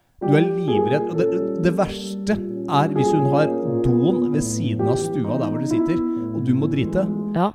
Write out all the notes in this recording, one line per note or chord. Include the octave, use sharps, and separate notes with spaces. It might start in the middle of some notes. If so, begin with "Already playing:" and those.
G3 G4
G3
A#3 G#4
A#2
C#4 A4
G3
A#3
G3
G3
A#2
C#4
G3
A#2 G#4
C#4
A#3
A#2
B3
B3
A2
B3
E3 G4
E3
B3 D#4
B3 D#4
B3 E4
B3
A2
B3
E3
G#3
G#3